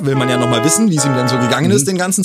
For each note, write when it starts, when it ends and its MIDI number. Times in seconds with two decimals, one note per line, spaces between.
0.13 0.84 64
0.13 0.84 68
0.96 1.59 59
0.96 1.59 61
0.96 1.59 63
0.96 1.59 69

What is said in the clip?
Will man ja noch mal wissen, wie es ihm denn so gegangen ist den ganzen